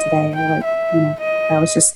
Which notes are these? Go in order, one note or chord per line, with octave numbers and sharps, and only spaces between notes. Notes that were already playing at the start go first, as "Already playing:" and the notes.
Already playing: D#5
G5
E5
D#5